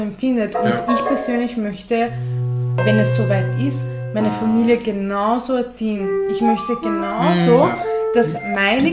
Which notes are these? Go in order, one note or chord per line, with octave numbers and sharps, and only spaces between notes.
A4 B4 F5 A#5 B5 E6
C#5 D5 E5 A5 C6 C#6
G4 A4 D5 D#5 F#5
B2
C5
G#2
G4
G#5
D6
E4
F5
F#5
F5
A4
F5